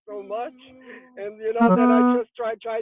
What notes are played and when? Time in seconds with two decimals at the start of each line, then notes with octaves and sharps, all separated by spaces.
1.61 A#3
1.69 F#3
1.77 B3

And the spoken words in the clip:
so much," and you know then I just try try